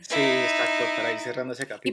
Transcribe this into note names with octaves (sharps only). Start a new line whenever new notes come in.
D#4 E4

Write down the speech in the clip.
Sí, exacto, para ir cerrando ese capítulo.